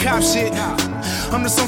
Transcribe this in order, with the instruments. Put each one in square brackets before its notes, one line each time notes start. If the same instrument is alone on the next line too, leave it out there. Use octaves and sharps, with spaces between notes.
[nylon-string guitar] D3 [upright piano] E4
[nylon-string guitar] D3
D3
C#4
D3
D3